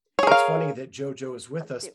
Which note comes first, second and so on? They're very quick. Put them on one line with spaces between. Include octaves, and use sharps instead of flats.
C#5 G#4 A#4 F5